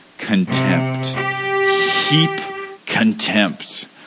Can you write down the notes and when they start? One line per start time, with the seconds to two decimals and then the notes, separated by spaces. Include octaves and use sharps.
0.49 C3
1.15 G4